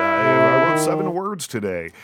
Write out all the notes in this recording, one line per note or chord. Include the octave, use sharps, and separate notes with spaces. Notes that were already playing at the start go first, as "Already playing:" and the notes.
Already playing: E4
C3
D#3